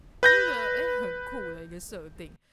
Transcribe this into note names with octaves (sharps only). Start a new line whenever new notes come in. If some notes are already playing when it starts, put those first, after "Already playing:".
B4 G6 A#6